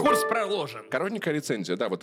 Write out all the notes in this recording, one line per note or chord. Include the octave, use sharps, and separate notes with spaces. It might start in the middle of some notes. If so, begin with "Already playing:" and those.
A4 D5